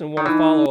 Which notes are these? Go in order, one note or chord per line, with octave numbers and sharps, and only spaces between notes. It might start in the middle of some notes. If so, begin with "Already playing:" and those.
D#3
E3 D#4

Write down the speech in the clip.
and want to follow